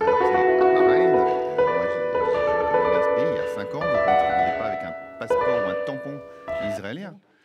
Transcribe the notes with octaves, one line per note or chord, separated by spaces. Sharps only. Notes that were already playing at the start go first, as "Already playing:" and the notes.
A4
B4
F#4
F#4
E4
F#4
F#4
A4
B4
B4
D5
B4
A4
D5
A4
A4
B4
D5
B4
D5
E5
F#5
E5
F#5
E5
B4
D5
E5